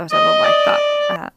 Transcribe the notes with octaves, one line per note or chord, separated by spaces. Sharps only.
D#5
D5